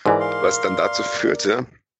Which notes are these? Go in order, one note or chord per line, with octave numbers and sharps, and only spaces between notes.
G#2 E3 A#4 D5
F5 C6